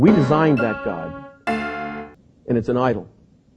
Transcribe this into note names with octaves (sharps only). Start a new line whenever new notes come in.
G3 G#3 A#3 B3 C#4 D4
C#4 F6 E7
D2 A3 F5 A6 E7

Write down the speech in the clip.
We designed that God. And it's an idol.